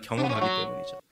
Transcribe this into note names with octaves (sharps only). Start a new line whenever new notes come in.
D4
B3
C#4
A3
F#3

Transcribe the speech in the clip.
경험하기 때문이죠.